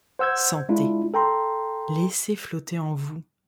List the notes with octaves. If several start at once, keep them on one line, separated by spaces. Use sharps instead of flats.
C5 F#5 E6 G6 G#6
G#3 D4 E4 F4
A4 G5 A#5 C6